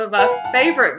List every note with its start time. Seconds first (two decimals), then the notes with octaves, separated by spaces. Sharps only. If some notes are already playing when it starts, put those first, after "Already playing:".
0.18 B4 F#5
0.31 F5 G#5
0.44 F#5 A5
0.57 G#5 B5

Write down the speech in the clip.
of my favorite